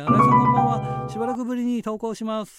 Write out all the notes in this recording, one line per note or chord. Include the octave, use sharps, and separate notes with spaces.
C#2 B2 A3 D6
C#6
B5
B5
G5